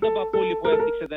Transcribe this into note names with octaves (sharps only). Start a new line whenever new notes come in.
A4
A4
A#4
A4
A#4